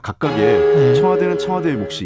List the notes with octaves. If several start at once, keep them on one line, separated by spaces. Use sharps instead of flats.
D#2 G#4